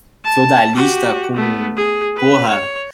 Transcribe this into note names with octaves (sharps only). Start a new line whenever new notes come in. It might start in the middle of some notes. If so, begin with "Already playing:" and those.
A5
F#4 G4
A3 B3
G#4
B4
C#5